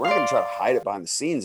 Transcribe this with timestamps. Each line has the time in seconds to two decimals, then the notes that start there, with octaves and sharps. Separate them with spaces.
0.04 F5
0.08 C6
0.11 D5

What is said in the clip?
We're not going to try to hide it behind the scenes.